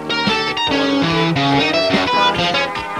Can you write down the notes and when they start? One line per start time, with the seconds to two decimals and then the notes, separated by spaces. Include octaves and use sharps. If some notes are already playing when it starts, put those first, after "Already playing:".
0.10 A#4
0.30 A4
0.57 A#5
0.71 C#4
1.02 E3
1.36 C#3
1.59 D#4
1.74 E5
1.90 F#2
2.08 B4
2.39 F3
2.54 C#4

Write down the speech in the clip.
Deporte, tú eres la paz,